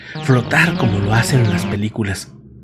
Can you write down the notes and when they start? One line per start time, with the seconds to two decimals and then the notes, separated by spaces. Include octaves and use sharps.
0.15 D#3
0.29 D#3
0.44 G1
0.63 F3
0.75 F#3
0.88 A#1
1.03 A1
1.15 F#3
1.28 A2
1.45 F3
1.58 G2